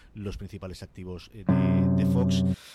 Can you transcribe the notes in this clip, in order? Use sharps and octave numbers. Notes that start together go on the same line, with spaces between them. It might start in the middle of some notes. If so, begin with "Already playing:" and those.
F#2 C3